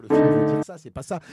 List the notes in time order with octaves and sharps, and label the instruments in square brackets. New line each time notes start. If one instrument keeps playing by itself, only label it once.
[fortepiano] D3 A3 D#4